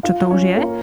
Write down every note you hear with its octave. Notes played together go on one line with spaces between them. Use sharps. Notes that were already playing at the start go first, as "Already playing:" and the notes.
F4 F5
C#4 C#5
A#3 A#4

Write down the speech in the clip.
čo to už je,